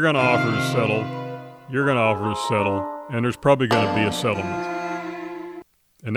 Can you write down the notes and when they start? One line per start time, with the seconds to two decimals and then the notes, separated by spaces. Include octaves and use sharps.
0.17 C3 D#3 D#4 F4 F5
0.73 B4
1.81 E5 B5
2.05 G#4
2.23 C5 E5 A#5
2.44 A#5
2.58 D4
3.71 B2 F3 A#3 B3 D4
4.34 F3 E4 F4